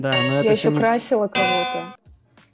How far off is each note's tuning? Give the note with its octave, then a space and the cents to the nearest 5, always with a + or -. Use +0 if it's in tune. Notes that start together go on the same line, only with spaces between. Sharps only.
C#5 +0 A#5 +0
B3 +20 C5 -35 D6 +0